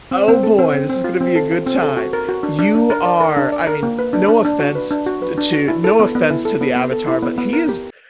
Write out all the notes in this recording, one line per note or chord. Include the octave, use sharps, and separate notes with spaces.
C4
C4
A4
C4
C4
C4
F4
C4
A4
F4
C4
A4
F#4
A#4
F#4
D4
D4
D4
A#4
D5
A#4
D4
D5
A#4
A#3
B4
D4
D4
D4
F#4
B4
D4
F#4
B4
D4
F#4
E4
A4
B3
B3
E4
A4
B3
B3
A4
E4
B3
B3
A#4
G4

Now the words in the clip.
Oh boy, this is going to be a good time. You are. I mean, no offense to no offense to the avatar, but he is